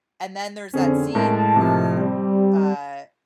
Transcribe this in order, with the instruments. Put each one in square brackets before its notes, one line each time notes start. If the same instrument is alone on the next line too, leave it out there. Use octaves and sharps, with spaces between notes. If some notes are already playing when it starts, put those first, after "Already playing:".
[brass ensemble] F2 D3 C4 [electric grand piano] C#4 G#4
[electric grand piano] A2 G#3 A#4 [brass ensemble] A5
[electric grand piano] A2 C3 F3
[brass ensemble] G3 [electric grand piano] C4